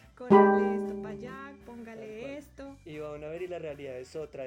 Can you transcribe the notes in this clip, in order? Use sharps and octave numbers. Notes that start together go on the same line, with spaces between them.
G#3 G4 B5